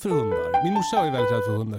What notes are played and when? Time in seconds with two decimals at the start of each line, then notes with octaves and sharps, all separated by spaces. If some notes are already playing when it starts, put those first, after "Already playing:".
0.11 A4
0.31 B4
0.54 G5
0.75 A5
0.97 G5
1.18 B4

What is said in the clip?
för hundar. Min morsa var ju väldigt rädd för hundar